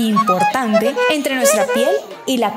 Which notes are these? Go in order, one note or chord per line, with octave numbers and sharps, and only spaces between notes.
C#6
D#6
G#5
E5
C#5
B4
C#5
D#5
C#5
B4
C#5